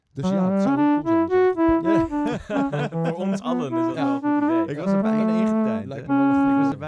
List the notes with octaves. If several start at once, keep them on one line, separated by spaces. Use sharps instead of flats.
F#3
G3
F#3
G3
C#4
D4
E4
F#4
E4
E4
D4
C#4
D3
E3
G3
B3
E4
C#4
D4
D4
E4
G3
A3
C#4